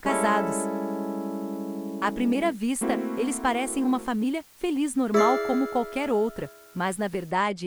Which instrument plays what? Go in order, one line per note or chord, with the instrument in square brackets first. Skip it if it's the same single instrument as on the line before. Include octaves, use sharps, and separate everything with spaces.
[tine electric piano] G3 G#3 C#4 E4 A4
[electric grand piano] A3 A#3 C4 E4 F#4
[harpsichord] E4 D5 F5 [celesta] G#4